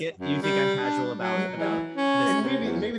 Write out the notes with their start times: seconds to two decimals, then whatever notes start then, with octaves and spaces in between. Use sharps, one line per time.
0.17 F#2
0.43 G3
0.79 D4
1.17 F#3
1.51 E3
1.97 C#4
2.42 C3
2.61 E2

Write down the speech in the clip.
it? You think I'm casual about about this? And maybe maybe